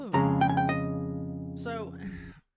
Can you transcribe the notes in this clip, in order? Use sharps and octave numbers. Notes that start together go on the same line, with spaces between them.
F2 C#3 G#3 A#5
G5
G#5
G5
D#5